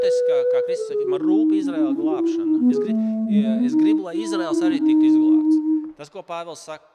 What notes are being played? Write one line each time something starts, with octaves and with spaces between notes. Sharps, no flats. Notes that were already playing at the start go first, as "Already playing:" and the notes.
Already playing: B4
B4
A4
G#4
F#4
D#4
C#4
D#4
C#4
E4
D#4
F#4
E4
E4
D#4
B3
G#4
A3
G#3
A3
B3
D#4
E4
E4
D#4
C#4
D#4